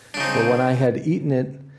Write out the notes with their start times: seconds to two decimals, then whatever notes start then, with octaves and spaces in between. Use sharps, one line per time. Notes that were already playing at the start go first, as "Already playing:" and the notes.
0.14 D4
0.17 C#3
0.20 D#4
0.23 C4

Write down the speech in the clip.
But when I had eaten it,